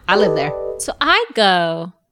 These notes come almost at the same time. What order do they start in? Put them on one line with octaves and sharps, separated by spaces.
D5 G4 B4 A4 D#5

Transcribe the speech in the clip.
I live there. So I go